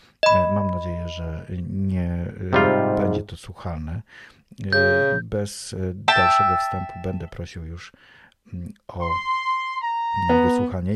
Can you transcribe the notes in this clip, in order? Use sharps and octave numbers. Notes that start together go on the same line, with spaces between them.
D#5 B5
G#2 C3 G3 F4
C#3 G6
E5 G5 A5
C6
A#5
B3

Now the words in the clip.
E, Mam nadzieję, że nie y, będzie to słuchalne. Y, Bez dalszego wstępu będę prosił już mm, o, wysłuchanie.